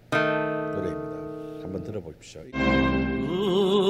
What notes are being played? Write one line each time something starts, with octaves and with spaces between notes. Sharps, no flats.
D#3 A3